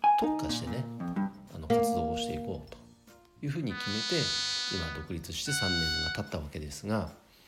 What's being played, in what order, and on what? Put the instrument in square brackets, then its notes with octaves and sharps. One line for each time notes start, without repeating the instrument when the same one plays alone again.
[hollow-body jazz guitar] G#5
D#4
A#2
A#2
F2
G2
[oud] A#3
[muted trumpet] B3
F#5